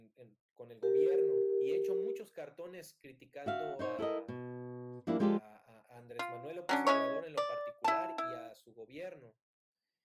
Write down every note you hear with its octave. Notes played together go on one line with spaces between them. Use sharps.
G4 A#4
F#4 E5 F5
D#4 C5 C#5
E4 A4 A#4 D#5
B2
F3 G3 A#3 D4 E4
F3 G#3 F4 G4 A4 D5
F4
F#3 C#4 D4
G#3 C#4 E4 C#5
D5
E4 A5
E4